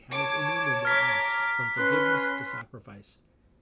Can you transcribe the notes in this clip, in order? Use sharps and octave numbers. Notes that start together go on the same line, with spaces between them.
C#5 A5 D6
A#5 D6 F6 B6
C#4 B4 C6 F#6